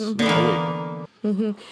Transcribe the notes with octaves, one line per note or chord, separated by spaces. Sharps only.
D3 E3 A#3 B3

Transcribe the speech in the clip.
mhm. palaiko Mhm.